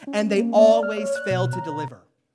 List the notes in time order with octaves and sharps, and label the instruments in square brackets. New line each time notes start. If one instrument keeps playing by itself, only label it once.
[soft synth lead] C#4
A#3
D5
F6
C#5
F#6
B2
A#5